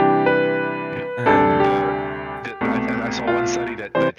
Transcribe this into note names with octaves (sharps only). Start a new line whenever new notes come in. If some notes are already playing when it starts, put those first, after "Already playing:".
Already playing: C3 E3 G3 D4 G4
B4
D2 C3 G3 D4 A4
G4
C2 B2 A3
F4
C3 E3 C5